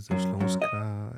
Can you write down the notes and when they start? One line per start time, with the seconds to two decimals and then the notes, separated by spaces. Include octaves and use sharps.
0.11 F#2
0.40 F#2
0.62 D#5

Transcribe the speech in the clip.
ze Śląska.